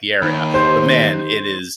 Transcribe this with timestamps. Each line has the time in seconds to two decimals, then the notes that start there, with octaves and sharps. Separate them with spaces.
0.22 D#2 D#4 B5
0.54 D#4 G4 C5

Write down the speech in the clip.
the area but man it is